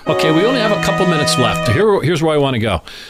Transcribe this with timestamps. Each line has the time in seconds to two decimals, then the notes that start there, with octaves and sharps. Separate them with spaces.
0.07 B3 C#4 F#4 D#5
0.25 E3
1.62 D5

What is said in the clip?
Okay, we only have a couple minutes left. Here, here's where I want to go.